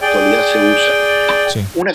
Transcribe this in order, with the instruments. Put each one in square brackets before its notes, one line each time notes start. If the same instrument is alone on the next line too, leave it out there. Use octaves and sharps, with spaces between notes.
[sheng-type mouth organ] G#4 D5 G5